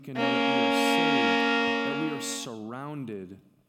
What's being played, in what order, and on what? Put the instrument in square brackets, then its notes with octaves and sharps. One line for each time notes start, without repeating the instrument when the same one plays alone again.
[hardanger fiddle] A#3 C#4